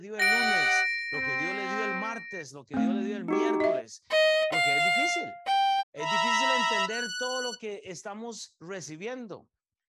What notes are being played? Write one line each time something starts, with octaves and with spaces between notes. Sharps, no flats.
G4 D#5 F#5 A#6 D7
C4
A3 C4
D#4 F#4 G4
D#5 E5
D#5
F5
G5
E5 A#5 B5
F#6